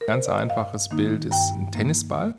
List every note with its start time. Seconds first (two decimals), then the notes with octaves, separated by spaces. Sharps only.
0.01 A#4
0.13 C5
0.26 D5
0.38 D#5
0.50 G2 F5
0.91 D#3 A#3 D#4
1.32 G2 G5
1.73 D#3 A#3 D#4